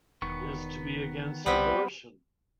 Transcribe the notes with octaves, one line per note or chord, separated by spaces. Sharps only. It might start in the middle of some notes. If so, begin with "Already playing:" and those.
E1 D#3 B3 C#6
C2 G3 B3 C4 E4 B4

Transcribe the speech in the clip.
is to be against abortion.